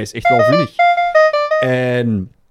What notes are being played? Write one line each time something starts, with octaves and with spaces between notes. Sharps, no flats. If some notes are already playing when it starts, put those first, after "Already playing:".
F5
D#5
D5
F5
F5
D#5
D5
D#5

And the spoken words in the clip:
is echt wel vinnig. En